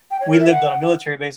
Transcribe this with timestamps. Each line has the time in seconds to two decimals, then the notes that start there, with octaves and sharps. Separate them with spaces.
0.11 G5
0.21 C#5
0.30 A#4
0.40 E5
0.50 F#5